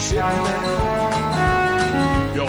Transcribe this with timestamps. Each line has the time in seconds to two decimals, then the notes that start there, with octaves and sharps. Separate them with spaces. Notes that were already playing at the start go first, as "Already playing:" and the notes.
0.17 F#3
0.46 F#3
0.76 A3
1.35 F#4
1.93 C#4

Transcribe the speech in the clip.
sitting there. You're